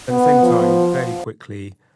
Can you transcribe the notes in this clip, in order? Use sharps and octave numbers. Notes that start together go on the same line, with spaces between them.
B3
F3